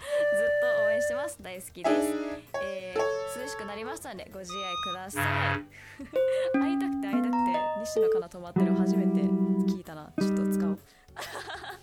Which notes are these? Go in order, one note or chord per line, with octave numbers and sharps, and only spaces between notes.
D5
D4 D#4 G#4 E5
C#5
A4 C#5
D#6
G2 C#3
C5
C#4
B3
A#5
D#5
A4
F#3 G3 E4
G3 D#4